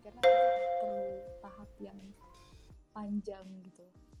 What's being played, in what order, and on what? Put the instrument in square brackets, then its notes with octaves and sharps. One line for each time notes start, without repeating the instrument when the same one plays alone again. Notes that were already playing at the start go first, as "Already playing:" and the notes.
[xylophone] C5 F5